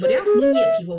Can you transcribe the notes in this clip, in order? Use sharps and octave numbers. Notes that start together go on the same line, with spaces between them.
C5
G#4
C#5
E5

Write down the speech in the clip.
вариант, но нет его,